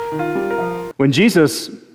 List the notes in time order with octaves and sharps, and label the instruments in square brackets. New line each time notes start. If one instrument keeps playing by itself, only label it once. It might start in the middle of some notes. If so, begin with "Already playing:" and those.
Already playing: [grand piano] A#4
[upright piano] D#3
[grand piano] F4
[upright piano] G3
[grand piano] A#4
[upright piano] F3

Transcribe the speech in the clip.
When Jesus